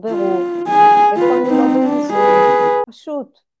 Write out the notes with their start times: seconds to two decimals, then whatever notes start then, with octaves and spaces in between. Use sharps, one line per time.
0.11 F4
0.68 G#4 G#5
1.17 F4 B4
1.47 C4 D#4
1.84 D4
2.14 G#4 B4